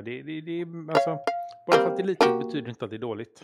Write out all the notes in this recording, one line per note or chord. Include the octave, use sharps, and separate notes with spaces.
C#5 F5
F5
G3 A#3 C4
A#3 F#4 G4